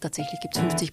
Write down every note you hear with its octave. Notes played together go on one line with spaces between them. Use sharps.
F5
E2 D3 E3